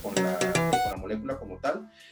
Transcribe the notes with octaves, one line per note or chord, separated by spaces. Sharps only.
F#3
F#3
E3
F#5